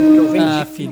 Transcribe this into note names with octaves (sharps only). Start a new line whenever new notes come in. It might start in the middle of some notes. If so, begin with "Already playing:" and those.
Already playing: D#4